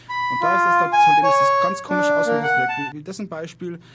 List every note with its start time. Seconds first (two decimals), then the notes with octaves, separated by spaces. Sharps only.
0.09 B5
0.41 F4
0.93 G#5
1.23 C#5
1.90 D4
2.26 A#3
2.43 F#5
2.69 A5